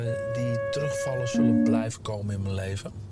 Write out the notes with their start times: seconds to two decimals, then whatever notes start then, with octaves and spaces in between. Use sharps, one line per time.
0.05 C#5
1.34 A#3 D4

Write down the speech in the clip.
die terugvallen zullen blijven komen in mijn leven.